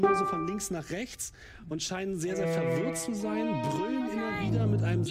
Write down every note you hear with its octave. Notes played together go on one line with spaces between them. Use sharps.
G4
E3
D#4
A1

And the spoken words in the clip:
nur so von links nach rechts und scheinen sehr, sehr verwirrt zu sein, brüllen Oh immer wieder mit einem die